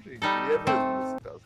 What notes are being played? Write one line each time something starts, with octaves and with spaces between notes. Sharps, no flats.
G3 D#4 A4
A3 C4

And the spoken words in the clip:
gente. E é mesmo nesse caso,